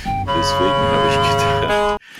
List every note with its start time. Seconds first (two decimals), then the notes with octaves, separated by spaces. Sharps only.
0.06 G1 F#2 G5
0.27 C#3 B5
0.79 D#2 G#2
1.68 G#3